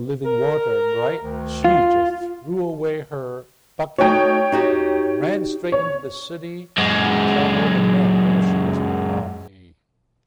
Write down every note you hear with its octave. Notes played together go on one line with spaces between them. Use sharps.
A#4
D2 D#3
F4
A3 D#4 F#4 C#5 G5
D#4 F#4 G4
C#5
F#2 G#3